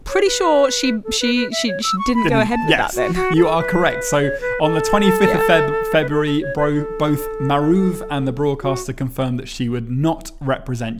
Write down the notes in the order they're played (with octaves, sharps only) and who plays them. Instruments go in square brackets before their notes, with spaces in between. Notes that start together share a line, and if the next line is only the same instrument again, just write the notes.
[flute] C#5
B4
A4
B4
B4
E5
C#5
E6
C#6
B5
A5
A5
F#4
F#4
A4
B4
C#5
B4
A4
B4
A4
A4
C#5
B4
A4
F#4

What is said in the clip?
Pretty sure she she she she didn't, go Didn't- ahead with yes, that then. You are correct. So on the 25th Yeah. of Feb- February, bro, both Maruv and the broadcaster confirmed that she would not represent